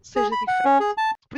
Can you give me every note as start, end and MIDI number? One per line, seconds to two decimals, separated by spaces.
0.16 0.27 68
0.32 0.43 83
0.48 0.64 78
0.65 0.78 61
0.80 0.91 68
0.97 1.11 81